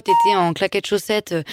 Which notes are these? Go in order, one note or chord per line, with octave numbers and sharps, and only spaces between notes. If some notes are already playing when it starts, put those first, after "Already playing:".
A#5